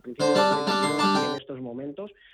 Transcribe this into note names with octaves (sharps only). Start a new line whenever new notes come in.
D3 C5
G3 D4 A5
D3
G3 D4 A5
D3 C6
G3 D4 A5
D3 G5